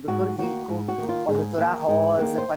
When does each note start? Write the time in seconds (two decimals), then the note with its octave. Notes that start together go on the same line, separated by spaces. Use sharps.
0.08 G#2 F#4
0.38 D#3 A#3 F#4
0.68 G#2
0.88 F#4
0.98 D#3 A#3
1.09 F4
1.28 G#2 G#4
1.58 D#3 A#3
1.88 G#2 G#4
2.19 D#3 A#3
2.38 C5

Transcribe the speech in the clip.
doutor Rico, com a doutora Rosa, com a